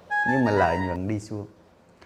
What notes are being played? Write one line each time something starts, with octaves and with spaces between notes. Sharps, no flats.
G#5
A5
A#5
B5
A#5